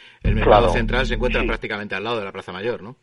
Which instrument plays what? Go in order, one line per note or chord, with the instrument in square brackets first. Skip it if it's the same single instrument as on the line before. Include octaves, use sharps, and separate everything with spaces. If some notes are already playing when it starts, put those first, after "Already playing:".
[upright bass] D1 A2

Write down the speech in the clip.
el mercado Claro, central se encuentra sí. prácticamente al lado de la Plaza Mayor, ¿no?